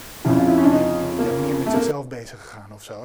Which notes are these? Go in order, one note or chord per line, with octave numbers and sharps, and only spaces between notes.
F2 C#3 F3 E4
F4
E4
C#4
D4
D#4
A#3
A3
A#3